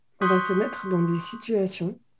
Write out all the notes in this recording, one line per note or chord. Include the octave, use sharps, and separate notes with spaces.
C6 C#6 D#6 F#6 G6 B6